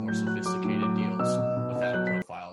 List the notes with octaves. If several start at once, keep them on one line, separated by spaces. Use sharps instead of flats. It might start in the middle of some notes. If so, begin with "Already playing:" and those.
Already playing: A2
F#3 G6
F#3 F#6
F#3 D6
A2
F#3 D6
F#3
B2 E6
B2
B2
B2
G6
F#3 F#6
B6